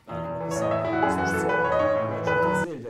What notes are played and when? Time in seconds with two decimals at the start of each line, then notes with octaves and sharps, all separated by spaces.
0.09 E2
0.24 E2
0.40 E3
0.51 A2 C#5
0.62 D#5
0.71 E2 E5
0.85 E2 E4
0.93 F#4
1.02 F#2 G#4
1.18 E3 F#4
1.33 E3 A4
1.49 E3 B4
1.64 E3 C#5
1.72 D#5
1.79 G#2 C#5
1.96 A2
2.11 E3
2.26 E2 B4
2.42 F#3